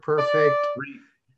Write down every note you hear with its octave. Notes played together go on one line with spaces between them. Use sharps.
D5